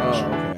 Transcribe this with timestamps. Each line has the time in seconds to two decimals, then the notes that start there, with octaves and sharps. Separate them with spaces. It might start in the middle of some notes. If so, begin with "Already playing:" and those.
Already playing: E2 D3 A3 D4 F#4
0.32 E3 D4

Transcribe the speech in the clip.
Oh, okay.